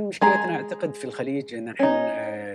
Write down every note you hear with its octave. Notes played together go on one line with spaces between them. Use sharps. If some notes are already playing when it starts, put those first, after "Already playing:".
G#3 G#4 A#5
C#4 D#4